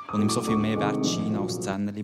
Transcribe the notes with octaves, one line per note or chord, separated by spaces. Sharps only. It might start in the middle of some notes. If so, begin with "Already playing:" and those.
Already playing: D6
D#6
A2 F#3
D6
D2 C#6
C3 D#3 G#3
A#1
A#2 F#3